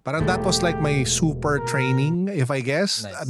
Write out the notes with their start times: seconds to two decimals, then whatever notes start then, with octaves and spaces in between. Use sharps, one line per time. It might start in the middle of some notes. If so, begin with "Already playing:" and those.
0.20 E1 A#2 E3 G#3 A3 G4
1.58 B2 A#4